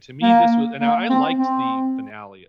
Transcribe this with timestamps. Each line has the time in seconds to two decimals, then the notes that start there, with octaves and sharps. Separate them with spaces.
0.22 A#3
0.81 A#3
1.10 C4
1.39 C4